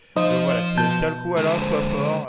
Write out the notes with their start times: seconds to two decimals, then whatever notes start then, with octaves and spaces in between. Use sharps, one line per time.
0.16 F3 D#4 C5 D#5 F5
0.77 B2 A5 G6
1.37 D3 G#3
1.62 C5